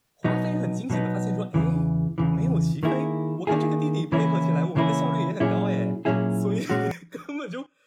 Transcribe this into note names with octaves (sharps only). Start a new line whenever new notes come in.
B2 F#3 B3 D#4
B2 F#3 B3 D#4
E2 C#3 E3
E2 C#3 E3
D#3 A#3 E4 G#4
D#3 A#3 E4 G#4
C#3 E3 A#3 C#4 E4
C#3 E3 A#3 C#4 E4
A#2 F#3 C#4 E4 G#4
A#2 F#3 C#4 E4 G#4
A#2 G#3 C#4 F#4